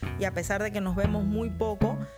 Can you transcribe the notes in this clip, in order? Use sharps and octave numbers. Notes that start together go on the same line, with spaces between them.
F#2 B2
E2 E3 F3
C#3 G#3 A3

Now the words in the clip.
y a pesar de que nos vemos muy poco,